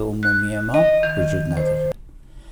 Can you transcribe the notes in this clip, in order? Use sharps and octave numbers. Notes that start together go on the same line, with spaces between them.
F#6
D#5
D#3
C5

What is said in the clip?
عمومی ما وجود نداره